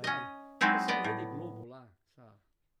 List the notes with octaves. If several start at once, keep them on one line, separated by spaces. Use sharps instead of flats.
C#4 D#5
F#3 G#3 C4 D#4 E4
B3 D5 D#5
A2